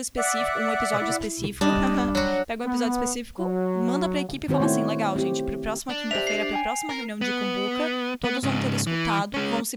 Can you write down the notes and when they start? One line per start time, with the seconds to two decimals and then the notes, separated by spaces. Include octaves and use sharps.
0.18 D5 E5 F#5
1.01 E4
1.61 G3 D4 D#5
2.15 F#3 F#4 F#5
2.66 B3
3.40 F#3
4.48 D#3 C4 F#4 C5 C#5
4.60 A3 B3 E4 F#4
5.16 C4 G4
5.89 D4
6.11 G4 C5 E5 F7
6.27 C7
6.53 G5 G#5
6.89 A#4
7.21 B3
8.24 B3
8.43 G#2 C#3
8.87 E3
9.34 G#3 C#4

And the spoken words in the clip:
específico, um episódio específico. pega um episódio específico, manda pra equipe e fala assim: legal, gente, pra próxima quinta-feira, pra próxima reunião de Kumbuka, todos vão ter escutado, vão se